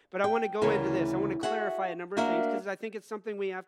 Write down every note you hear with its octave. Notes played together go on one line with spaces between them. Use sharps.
G5
D2 C#3 E3 B3 A#4 C#5
F#4 G#4 E5 F#5
A#3 D4 F#4 A#4 E5 F5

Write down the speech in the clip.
But I want to go into this. I want to clarify a number of things because I think it's something we have